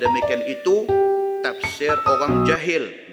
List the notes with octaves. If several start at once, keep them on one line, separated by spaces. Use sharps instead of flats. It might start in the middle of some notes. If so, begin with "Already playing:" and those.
A#5
D5
G4
C#7
E6
D#6
B1